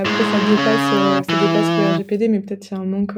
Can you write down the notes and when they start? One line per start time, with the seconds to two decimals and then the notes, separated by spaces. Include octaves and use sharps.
0.05 A2 G#3
0.57 C#3
1.29 E3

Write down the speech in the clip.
après, ça dépasse, euh, ça dépasse le RGPD, mais peut-être il y a un manque